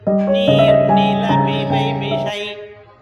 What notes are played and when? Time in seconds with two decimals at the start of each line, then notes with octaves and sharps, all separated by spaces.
0.07 G3 D#5
0.27 C#5
0.48 C#3 D#5
0.59 E5
0.68 D#5
0.88 G3 G#5
1.29 C#3 A#5
1.70 C#3 G5
2.11 C#4 E5